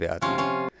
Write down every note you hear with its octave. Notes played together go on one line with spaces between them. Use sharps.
C3 F3 C#4 F4
C#4 F4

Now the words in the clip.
werden.